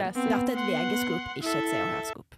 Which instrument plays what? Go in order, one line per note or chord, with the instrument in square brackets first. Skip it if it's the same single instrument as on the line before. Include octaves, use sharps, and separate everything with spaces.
[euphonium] B3 [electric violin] C4
[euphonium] B3 [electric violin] F#5 C6
[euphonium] E4 [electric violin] A4 E5